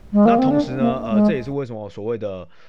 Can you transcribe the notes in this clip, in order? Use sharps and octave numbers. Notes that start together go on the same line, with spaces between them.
G#3
A#3
C4
D4
A#3
G#3